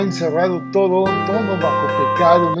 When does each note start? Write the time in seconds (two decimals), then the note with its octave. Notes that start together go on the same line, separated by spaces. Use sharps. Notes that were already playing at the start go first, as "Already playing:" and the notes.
Already playing: C3 F3 A#3 G4
1.05 G#2 F3 G#3 G4
1.33 A#4
1.61 C5
1.89 C5
2.16 C5